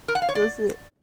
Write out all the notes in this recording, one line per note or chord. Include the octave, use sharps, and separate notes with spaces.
A#4
F#5
F5
C#5
D5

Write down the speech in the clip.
就是